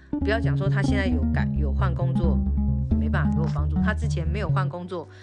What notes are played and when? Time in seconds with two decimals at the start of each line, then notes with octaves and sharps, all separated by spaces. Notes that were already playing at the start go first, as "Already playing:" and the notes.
0.13 D4
0.21 D#2 C#4
0.44 C#3
0.66 C#3
0.84 C#4
0.88 D#2 C4
1.06 B3
1.12 D#2
1.22 A#3
1.33 C#3
1.39 G#3
1.56 C#2
1.79 C3
2.01 C3
2.15 G#3
2.23 C#2 G3
2.46 C#2
2.57 G#3
2.68 C3
2.91 D#2 A3
3.13 D3
3.25 G#3
3.36 D3
3.58 D#2
3.76 F#3
3.81 D#2
4.03 D3
4.26 D2
4.49 C#3